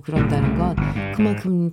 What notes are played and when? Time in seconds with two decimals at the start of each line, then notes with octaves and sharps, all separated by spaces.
0.16 F#1 A2 C3 G3
0.42 C2 C3 A3
0.77 G1 A2
0.95 G2
1.19 G#2